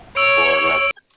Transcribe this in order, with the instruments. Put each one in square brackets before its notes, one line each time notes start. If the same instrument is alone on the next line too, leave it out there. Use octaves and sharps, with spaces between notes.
[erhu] C#5 [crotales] E6 D7